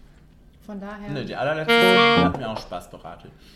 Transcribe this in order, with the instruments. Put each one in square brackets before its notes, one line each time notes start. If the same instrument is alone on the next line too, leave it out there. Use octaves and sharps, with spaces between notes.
[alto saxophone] A#3
[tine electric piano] F#3
C#6 D6 C7
F2 C#4 D6